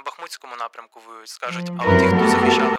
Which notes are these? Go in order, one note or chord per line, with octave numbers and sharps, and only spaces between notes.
F3
F#2 G3 C4 E4 A#4 B4
A3 B3 F#4 G4 A4 A#4